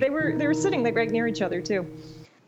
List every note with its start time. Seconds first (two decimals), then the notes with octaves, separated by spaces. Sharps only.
0.19 B2 D#3 E3 D#4 E4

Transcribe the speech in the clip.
They were they were sitting like right near each other too.